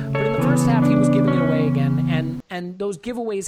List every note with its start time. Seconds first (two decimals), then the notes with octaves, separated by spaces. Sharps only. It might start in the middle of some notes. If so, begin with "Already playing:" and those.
Already playing: C#3 A3
0.15 A4 C#5
0.38 C#3 E3 B3
0.82 D4
1.28 C#4